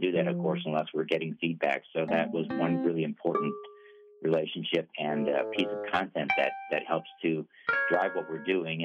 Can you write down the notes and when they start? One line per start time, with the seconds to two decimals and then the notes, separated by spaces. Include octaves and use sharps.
0.16 F3
2.08 G#3 A#3 D5
2.50 C4 E4
3.35 G#4
5.09 A2
5.55 G#2
6.30 G5
7.69 A#4 C#5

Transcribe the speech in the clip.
do that, of course, unless we're getting feedback. So that was one really important relationship and uh, piece of content that, that helps to drive what we're doing.